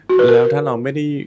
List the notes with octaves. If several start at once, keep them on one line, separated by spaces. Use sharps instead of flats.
F#4
B4
A#4